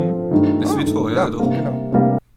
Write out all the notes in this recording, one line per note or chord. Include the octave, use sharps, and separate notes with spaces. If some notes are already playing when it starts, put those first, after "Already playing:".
Already playing: F3 C4 F4 A4
G2 D#3 A3 D#4
G2 D#3 A3 D#4
C3 G3 A#3
C3 G3 A#3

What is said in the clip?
Mhm. SWTOR, ja, doch. Genau.